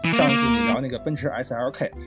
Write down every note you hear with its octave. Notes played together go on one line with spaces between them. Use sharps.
E3
A#3
C4
A#3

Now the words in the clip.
上次你聊那个奔驰 S L K，